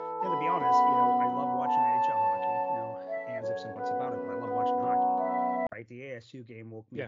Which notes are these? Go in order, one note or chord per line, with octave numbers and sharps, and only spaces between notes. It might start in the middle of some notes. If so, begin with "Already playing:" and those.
Already playing: E3 E4 A4
A5
F#2 B5
B3
B3
F#3
C#4 A5
C#4
F#3
C#4
A4 E5
F#2 C#5
B3 B4
E3
B3
F#3
B3 E5